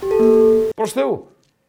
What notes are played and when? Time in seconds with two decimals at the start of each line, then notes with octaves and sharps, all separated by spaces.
0.02 G4
0.11 A4
0.19 A#3